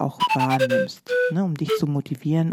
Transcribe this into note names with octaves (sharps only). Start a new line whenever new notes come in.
B5
A5
A5
G5
C5
C5
B4
A4